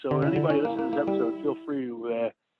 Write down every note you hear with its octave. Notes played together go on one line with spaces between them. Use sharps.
D3
C#3 E4
D3
C#4
A#3 E4
A#3
A#3
G3